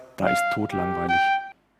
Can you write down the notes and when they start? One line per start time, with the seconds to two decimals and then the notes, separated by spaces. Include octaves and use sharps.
0.24 F5
0.71 G4
1.08 G5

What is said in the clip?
da ist totlangweilig.